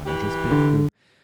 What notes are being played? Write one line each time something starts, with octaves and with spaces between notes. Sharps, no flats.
E3 G4
D3